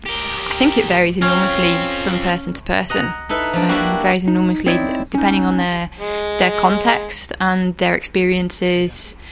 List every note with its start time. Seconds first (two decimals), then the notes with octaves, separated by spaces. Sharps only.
0.06 G4 A#4
1.22 C4 C#4 F4
2.90 D#5 F#5 A#5
3.29 D#4 E4 A4 B4
3.53 F3 D4
3.68 G3 A#3 D4 E4 F#4 G4
4.28 D#4
4.67 C4 D#4 E4 C#5 D5
5.15 C#4 D#4
5.99 G#3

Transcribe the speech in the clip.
I think it varies enormously from person to person. Um, varies enormously depending on their their context and their experiences